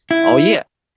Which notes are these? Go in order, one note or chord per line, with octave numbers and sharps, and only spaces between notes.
E4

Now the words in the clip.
熬夜。